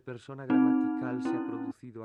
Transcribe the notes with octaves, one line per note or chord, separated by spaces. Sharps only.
C4 D#4
C#4 E4